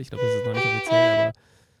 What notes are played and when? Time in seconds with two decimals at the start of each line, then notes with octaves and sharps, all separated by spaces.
0.16 B4
0.55 G4
0.88 E4